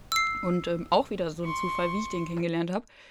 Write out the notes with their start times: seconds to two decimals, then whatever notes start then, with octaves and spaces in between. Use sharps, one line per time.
0.12 E6 C7
1.45 C6 C#6